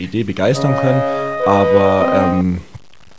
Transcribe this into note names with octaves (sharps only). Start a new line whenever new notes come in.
C#3 D#5
B4
C4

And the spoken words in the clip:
Idee begeistern können, aber ähm,